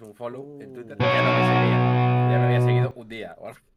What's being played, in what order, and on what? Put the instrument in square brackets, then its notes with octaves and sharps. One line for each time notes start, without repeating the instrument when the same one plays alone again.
[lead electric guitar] B2 C#5